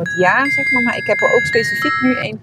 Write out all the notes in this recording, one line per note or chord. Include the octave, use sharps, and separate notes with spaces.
G#6
C7
C7
G#6
A#6
E6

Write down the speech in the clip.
het jaar, zeg maar. Maar ik heb er ook specifiek nu een